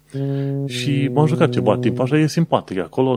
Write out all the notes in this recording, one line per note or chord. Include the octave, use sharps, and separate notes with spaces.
C#3
B2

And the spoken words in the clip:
Și m-am jucat ceva timp, așa e simpatic acolo.